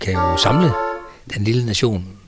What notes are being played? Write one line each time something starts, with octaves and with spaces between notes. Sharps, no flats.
D4 G4 A#4 C#5
F4 A4 D5
F4 A4 C#5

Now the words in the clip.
kan jo samle den lille nation.